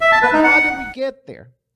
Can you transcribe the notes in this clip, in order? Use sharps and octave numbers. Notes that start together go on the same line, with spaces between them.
E5
A5
B4
D#4
F#5